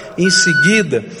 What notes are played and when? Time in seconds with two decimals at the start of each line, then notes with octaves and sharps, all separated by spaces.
0.25 F#6